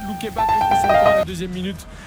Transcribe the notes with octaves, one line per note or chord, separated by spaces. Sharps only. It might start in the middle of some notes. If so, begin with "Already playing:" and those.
Already playing: G5
A5
A5
G5
G5
G5
D#5
F5
D#5